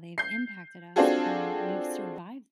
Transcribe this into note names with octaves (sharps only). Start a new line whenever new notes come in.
G6 C7
C4 D4 F4 F#4 G#4 A4